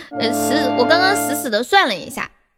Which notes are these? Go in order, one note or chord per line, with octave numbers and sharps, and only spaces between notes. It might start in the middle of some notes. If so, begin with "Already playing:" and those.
A2 A3 D4 F5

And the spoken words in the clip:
呃死，我刚刚死死的算了一下，